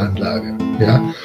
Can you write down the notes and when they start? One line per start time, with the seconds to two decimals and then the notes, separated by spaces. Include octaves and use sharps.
0.15 A2
0.26 A3
0.37 A2
0.59 A2 C4
0.73 B3
0.82 E3
0.88 A3